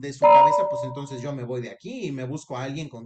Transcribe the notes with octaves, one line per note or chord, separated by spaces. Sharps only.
D5 A#5 B5